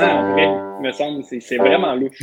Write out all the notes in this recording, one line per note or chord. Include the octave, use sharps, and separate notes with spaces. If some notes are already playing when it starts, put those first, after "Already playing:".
G2 G3
G2 G3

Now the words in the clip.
après, me semble, c'est vraiment louche.